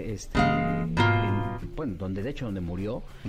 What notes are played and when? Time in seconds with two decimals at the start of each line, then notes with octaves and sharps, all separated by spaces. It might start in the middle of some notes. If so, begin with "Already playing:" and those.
0.35 C#3 E3 G#3 A#3 F5
0.97 G#2 B2 A#3 F4
1.62 F4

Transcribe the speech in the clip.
este, en, bueno, donde de hecho donde murió,